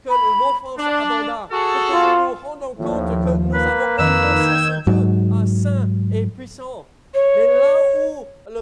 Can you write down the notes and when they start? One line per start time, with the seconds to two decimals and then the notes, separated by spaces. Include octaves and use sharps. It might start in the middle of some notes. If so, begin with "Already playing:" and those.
0.10 B5
0.77 D4
1.52 F#4 G#4 A4
1.92 F4
2.79 D#2 A2 F3
3.53 A#3 B4
3.98 F2 D#3 B4 E6
4.39 D#3 G6 G#6
4.87 G#2 F#3
7.14 C#5